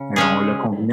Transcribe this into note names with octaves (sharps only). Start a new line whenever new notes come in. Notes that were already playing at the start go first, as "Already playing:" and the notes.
Already playing: C#3
G#3 C#4 G#4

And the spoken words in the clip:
Euh, on l'a combiné